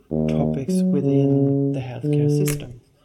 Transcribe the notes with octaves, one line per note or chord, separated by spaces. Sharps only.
D#2
F#3
C#3
D3